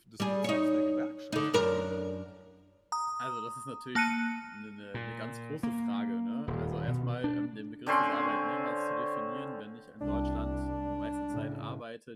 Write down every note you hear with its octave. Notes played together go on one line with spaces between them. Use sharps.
G3 G#4
D#4 C#5
D3 D#4
F#2 D4 A#4
A#5 D#6
A#3 A5 F#6 C#7 D#7
A#2
A#3
D#1
B2
D4
D3 C4 C#4 C6
C2 D4
A2 C#3